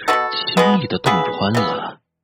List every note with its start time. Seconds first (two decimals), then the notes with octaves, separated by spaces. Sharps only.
0.08 G#3 B3 F#4 A4
0.13 B2
0.57 B2 G#3 B3
1.06 C#3 E3 B3 G#4 B4
1.55 C#3 E3 B3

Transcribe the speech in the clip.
轻易的洞穿了